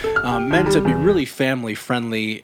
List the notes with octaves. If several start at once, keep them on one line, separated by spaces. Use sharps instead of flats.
A4
F6
G4
D#2
G3
E2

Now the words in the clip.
um, meant to be really family friendly.